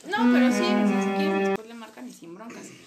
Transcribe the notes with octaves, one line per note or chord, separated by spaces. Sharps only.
B3
G#3
G3